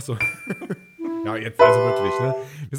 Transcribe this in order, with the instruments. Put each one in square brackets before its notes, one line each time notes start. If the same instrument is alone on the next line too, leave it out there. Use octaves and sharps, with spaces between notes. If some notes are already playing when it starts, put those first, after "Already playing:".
[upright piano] D7
[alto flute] E4
[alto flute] G4 [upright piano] B4 C6 [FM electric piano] E5 A5